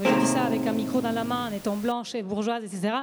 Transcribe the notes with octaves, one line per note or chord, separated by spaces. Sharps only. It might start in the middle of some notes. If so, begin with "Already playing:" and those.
A2 C3 D#3 G#3 A#3 C4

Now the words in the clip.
Je dis ça avec un micro dans la main, en étant blanche et bourgeoise, etc.